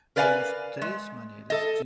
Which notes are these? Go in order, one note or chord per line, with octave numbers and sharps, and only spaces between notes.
A#4 B4 D5 F5 F#5 G#5
G#3
A4 D#5